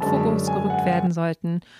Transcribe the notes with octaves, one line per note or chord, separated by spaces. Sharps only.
F#2 D3 G#3 C#4 A5
G#5
F#5